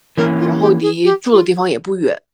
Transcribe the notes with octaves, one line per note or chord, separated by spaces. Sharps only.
E3 A#3 C#4 A#4
F4
G4
G#4
G4
F4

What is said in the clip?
然后离住的地方也不远，